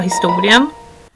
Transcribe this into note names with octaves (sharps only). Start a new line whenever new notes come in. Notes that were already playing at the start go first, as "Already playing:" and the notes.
Already playing: E3 A#3
A#5
A#5
B5
A#5